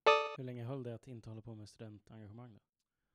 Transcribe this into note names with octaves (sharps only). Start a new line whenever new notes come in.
A4 D5 D#6